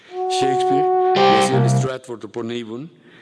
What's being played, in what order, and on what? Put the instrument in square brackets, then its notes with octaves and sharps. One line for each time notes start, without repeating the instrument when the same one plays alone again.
[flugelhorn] F#4
[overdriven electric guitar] G3 C5 [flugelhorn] G4
[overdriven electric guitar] C2 [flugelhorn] A#3